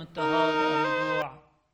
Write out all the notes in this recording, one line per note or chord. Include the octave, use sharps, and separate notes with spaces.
D#4 A#4
C5